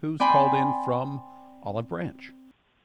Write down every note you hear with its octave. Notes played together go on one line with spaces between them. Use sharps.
C4 D5 G5 G#5 B5 C6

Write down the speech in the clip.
who's called in from Olive Branch.